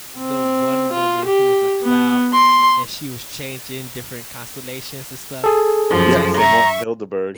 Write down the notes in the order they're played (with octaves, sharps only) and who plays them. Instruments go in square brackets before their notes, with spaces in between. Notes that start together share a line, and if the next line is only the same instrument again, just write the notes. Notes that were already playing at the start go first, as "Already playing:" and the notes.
[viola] C4
F4
G4
B3
C6
[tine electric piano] G#4 A4
[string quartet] F#2 F3
[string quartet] E5 C#6 [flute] A#5